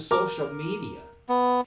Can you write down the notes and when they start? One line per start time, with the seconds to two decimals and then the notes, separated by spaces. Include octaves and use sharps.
0.11 A#4 D6
1.29 B3